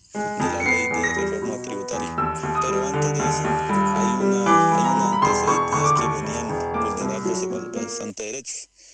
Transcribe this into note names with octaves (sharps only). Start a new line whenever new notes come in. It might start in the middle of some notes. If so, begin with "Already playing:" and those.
G#3
F2
C#7
B3 C7
E2
A#6
G3
B2
B3
E2
D#2 E6
D#2
D#6
G3
D3
D#2
D#2
G2
G2
G3
E3 D6
G2
A#5
G2
B5
E1 C6
E1 C#6
D3 C#6
D6
D#2 C#6
E1
E1
A#3 D6
C2
F#3
A#2
A#3